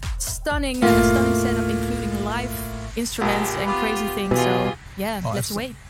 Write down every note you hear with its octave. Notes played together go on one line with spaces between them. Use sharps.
A2 A#3 F4
A#1 A#2 G#3 G4 A#4
B3 F4 B4 B5 D6
B2 E3 F4 G#4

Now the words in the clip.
stunning, uh, a stunning setup, including live instruments and crazy things. So, yeah, Oh, let's wait.